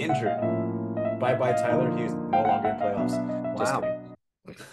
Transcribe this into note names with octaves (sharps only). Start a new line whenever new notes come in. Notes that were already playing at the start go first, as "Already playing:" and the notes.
Already playing: A#2 G#3
E5 F#5
D#5 F5
D#5
A2 F3 A#3 C#4 E5
D#5
E5
E5
D#5 F5
D3 F3 A#3 D#4
F5 G5
F#5
F5 G5
E5 F#5
D#5 F5
B2 F#3 B3 D4 E5
E5
D#5
E5
D#5
D#5